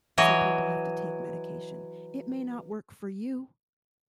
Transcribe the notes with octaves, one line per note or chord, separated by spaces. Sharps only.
E3 F#3 C#5 D#5